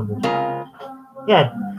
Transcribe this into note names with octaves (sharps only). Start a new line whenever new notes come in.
C#3 G#3 F4 A#4